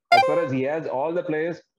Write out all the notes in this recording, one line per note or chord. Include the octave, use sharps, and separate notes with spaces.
F5
G5
C5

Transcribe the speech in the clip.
as far as he has all the players